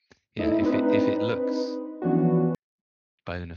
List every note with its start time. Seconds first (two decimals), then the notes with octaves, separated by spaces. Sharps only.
0.38 A3 D#4 E4
0.62 C4 D4 D#4 B4
2.02 E3 F3 B3 C#4 D4 F#4